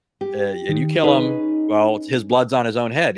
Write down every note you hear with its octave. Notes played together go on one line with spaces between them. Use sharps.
G4
D#3
C#4 D#4 G#4 B4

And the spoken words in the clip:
uh, and you kill him, well, his blood's on his own head.